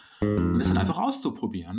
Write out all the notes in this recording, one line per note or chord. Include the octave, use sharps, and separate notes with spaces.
G#2
F2
F#2